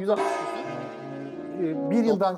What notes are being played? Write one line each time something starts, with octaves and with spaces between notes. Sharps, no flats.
A2 D#4 F#4 G4 F5 B5
B2 D3
C#3
E2 D4 F4
B3 C#4